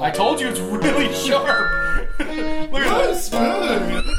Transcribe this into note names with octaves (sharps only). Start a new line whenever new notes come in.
F#2 D5
E3 C#5
F6 A6
D#4
F4 F#5
A#3 C4 D4 F5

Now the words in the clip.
I told you it's really sharp. Look at Good, this. smooth.